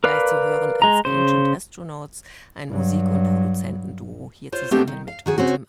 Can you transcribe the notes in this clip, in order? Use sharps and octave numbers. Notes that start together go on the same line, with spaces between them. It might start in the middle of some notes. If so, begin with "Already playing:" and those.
A#4 B4 D5 F5 B5
G#3 A#5
C#3 C5
G2 F#3
F4 C5 C#5
A3 B3 C4 D4 G4
D#3
F5
D#3 F#4 G#4
C#3 C4 C#4 F#4